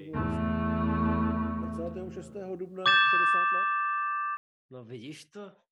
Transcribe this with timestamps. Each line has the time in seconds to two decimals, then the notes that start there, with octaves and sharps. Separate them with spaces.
0.13 E2 A3
2.86 D6 G6 A6 E7